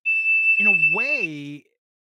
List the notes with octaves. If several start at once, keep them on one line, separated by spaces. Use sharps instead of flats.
E7